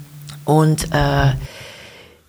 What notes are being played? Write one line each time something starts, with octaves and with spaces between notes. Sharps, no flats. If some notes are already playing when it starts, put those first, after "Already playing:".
Already playing: D3
E3
D3
C3